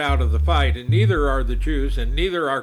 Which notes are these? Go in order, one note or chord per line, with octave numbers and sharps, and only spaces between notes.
D2
A2
F#1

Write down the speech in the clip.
out of the fight, and neither are the Jews, and neither are